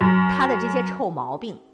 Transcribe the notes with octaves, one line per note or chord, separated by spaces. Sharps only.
F#2